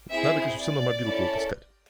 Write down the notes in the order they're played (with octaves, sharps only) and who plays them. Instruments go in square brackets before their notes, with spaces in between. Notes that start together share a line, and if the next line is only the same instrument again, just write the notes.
[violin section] C4 E4 G#4 E5
D5
C#4 E4 A4